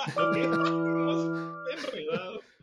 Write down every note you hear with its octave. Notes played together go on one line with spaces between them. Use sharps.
E3 D5 D6 F6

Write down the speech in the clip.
ok, más enredado.